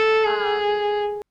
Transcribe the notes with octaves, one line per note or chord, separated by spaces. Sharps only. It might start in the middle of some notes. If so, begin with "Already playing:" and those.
Already playing: A4
G#4